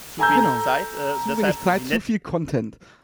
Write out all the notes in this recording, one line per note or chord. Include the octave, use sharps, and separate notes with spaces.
A4 G#5 A#5 E6 G6